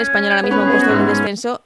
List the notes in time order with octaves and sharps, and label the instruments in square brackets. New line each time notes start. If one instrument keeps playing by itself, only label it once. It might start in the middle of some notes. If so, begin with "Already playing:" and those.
Already playing: [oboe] C#4
[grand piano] B3
[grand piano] C#4 [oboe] B4
[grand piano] B3 [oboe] G#4
[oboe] F#4
[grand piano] G#2 [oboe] E4
[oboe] C#4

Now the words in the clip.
español ahora mismo en puesto de descenso